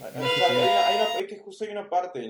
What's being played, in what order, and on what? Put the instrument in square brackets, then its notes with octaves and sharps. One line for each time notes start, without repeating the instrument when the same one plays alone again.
[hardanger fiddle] B4 F5
[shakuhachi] F5 [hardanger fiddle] A#5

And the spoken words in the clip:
Ah, este o sea, hay una, hay una, es que justo hay una parte en